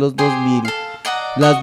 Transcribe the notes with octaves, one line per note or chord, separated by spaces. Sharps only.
G4 G#4 C5 G#5
A4 F5
D5 D#5 F#5 A#5
F#4 D#5 C#6 D#6